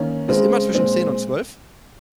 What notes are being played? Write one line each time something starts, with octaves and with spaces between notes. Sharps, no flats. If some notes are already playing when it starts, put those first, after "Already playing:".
Already playing: D#3 A#3 C#4
C#3 G#3 C4
A#2 G#3 C4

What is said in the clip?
das ist immer zwischen 10 und 12.